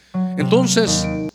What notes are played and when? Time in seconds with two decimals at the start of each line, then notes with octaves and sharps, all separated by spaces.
0.14 F#3
0.40 C3
0.56 A#3
0.87 D#2
1.04 D7